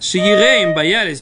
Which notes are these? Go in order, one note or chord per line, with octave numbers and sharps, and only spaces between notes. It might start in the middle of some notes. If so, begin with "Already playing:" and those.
D#5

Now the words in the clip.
Шиирейм боялись,